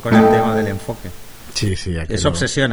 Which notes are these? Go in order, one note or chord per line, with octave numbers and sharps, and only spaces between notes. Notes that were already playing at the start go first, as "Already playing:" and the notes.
A2 A3 A4 D#5 G5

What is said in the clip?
con el tema del enfoque. Sí, sí, aquí Es lo- obsesión.